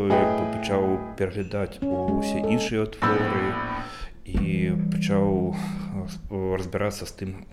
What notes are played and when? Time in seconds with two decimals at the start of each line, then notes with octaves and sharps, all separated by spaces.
0.10 A2 G#4 B4 D#5 G5
1.82 C#4
2.08 G#3
2.44 A4
3.02 A#1 A2 B3 B5 E6 G6
4.34 E3 G3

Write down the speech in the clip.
бы пачаў пераглядаць усе іншыя творы і пачаў разбірацца з тым